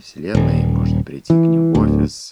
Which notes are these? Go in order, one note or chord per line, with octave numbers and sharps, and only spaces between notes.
D#1
E3
D1 D2